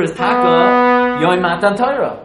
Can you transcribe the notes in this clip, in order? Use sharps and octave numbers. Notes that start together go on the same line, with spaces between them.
B3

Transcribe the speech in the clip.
is Taka Yom Matan Torah,